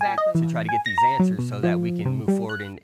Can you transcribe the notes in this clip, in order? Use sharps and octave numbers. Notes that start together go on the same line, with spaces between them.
G#5
D#5
E3
G#5
A#6
A#5
F#3
B2
F3
C3
G3
F#6